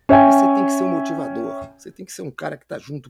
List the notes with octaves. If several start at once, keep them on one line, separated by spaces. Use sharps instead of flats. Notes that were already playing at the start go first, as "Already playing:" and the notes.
C#4 C#5 E5 G5 G#5